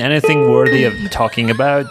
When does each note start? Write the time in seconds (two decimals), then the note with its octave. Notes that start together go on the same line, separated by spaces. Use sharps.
0.24 A4
0.66 A#6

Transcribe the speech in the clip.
anything worthy of talking about.